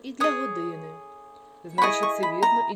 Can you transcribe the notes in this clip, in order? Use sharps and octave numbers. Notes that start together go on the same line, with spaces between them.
G#4 C#5 D#6
B5
E4 G#4 D#5 C#6
C#6
B5
A#5